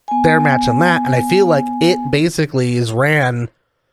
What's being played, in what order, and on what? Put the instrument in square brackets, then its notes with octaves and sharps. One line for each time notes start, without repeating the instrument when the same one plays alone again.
[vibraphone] B3 G#5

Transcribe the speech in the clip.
their match on that, and I feel like it basically is ran